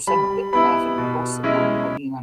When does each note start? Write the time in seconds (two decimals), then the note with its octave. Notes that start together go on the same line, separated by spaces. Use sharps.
0.07 G3 B5
0.53 B3 E4 B5
0.98 B2
1.43 G#3 C#4 E4